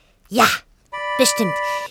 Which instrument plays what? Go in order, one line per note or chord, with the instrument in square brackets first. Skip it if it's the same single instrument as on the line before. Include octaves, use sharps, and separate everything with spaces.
[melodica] D5 B5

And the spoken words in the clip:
Ja, bestimmt.